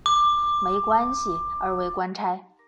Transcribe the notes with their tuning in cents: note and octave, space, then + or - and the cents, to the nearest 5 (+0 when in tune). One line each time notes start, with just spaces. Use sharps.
D6 +15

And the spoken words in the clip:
：“没关系，二位官差。”